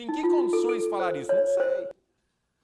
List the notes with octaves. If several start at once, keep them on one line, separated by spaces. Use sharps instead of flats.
D#4
F4
F#4
A4
A4
C5
C#5
C5